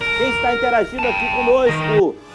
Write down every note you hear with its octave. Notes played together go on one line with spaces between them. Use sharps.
A#4
G5 A5
D#3 A#4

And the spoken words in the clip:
Quem está interagindo aqui conosco?